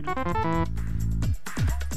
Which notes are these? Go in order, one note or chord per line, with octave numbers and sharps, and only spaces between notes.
F#4
C4
F3
A4
E3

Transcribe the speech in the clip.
No.